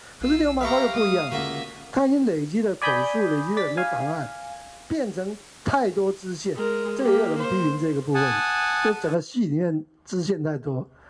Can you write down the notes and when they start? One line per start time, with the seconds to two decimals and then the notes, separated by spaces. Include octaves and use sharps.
0.21 B1 F4 E6
0.61 G4 B4 E5 F5 A#5 C#6
0.95 G#3 D#6
1.32 C#2 D3 A#3 F#4 E5
2.82 D5 G#5 B5 D#6 G6
3.57 D5 A6 B6
3.77 F5 G#5
6.55 G#3 A#4
6.99 A#3 G4
7.39 C5
8.15 F#5 G#5 A5 D#6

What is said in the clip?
可是流麻沟又不一样了，他已经累积了口述，累积了很多档案，变成太多支线，这个也有人批评这个部分。就整个戏里面支线太多，